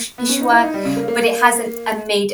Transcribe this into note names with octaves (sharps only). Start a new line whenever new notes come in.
B3
C#4
D#4
E4
D#4
G3
C#3
A#3
A#3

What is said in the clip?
issuer, but it hasn't uh, made